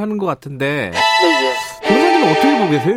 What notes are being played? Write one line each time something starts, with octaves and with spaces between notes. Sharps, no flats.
E5 A5 B5
D#4 G4 A4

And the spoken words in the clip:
하는 것 같은데 네, 예. 변호사님은 어떻게 보고 계세요,